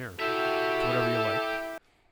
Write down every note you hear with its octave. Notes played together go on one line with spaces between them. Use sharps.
E4 F#4 G4 A4 E5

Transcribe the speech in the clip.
air. It's whatever you like.